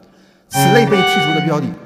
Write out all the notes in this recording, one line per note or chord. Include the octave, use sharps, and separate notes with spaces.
C#3 G5
G4 F#5
F3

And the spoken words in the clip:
此类被剔除的标的